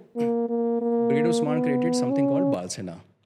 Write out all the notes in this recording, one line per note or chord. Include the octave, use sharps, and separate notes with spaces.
A#3
A#3
A#3
B3
C#4